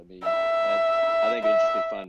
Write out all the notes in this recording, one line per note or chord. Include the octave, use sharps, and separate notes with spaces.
E5
E5